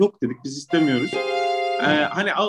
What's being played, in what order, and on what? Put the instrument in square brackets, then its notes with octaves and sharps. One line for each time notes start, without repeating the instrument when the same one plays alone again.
[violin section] F5
[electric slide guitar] G4 G#4 C5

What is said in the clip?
Yok dedik biz istemiyoruz. E, hani